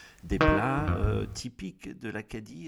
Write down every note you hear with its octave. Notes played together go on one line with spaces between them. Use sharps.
C#3
D#3
F#2
F2
G#2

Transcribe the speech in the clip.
des plats euh, typiques de l'Acadie?